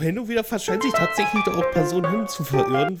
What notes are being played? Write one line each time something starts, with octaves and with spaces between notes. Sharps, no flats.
A4
C6
E5
G#5
D6
C5
F4
C#5
G4
F5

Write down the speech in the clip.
hin und wieder scheint sich tatsächlich doch auch Personen hin zu verirren,